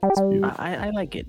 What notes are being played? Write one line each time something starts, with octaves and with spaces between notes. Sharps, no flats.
G3
G4
G3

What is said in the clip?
It's beautiful. I, I like it.